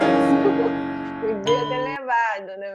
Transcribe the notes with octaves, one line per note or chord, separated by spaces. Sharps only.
F#1 E3 C#4 D#4 A#4 F5
D3 B5 G7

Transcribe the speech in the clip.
É, isso aí? Podia ter levado, né?